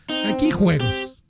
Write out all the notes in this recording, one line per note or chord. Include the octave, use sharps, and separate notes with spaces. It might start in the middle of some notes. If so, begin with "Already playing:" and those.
C4 D#4
C4
F3
G#3
C4 G4